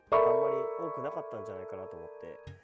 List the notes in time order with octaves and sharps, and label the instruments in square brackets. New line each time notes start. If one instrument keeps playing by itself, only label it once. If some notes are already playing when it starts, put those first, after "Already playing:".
[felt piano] A4 A#4 D5 E5 B5 C#6